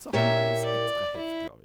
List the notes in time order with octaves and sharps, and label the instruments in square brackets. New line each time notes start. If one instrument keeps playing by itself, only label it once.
[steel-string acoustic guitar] A#2 A#3 E4 G4 C#5 [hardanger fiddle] E5
[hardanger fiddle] D5
E4